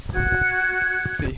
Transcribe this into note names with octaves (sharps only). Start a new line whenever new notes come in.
F#4 G#6